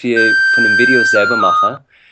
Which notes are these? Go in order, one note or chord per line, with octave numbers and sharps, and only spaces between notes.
G6
F6
D#6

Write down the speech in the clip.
viel von den Videos selber mache.